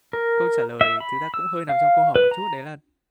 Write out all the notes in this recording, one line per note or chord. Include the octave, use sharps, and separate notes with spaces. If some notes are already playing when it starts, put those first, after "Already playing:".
A#4
E5
B5
E6
F5
B4
A#5